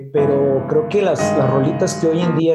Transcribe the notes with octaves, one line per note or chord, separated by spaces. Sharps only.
G2 E3 G#3 B3
G2 D#3 G#3 D#5
F3 A#3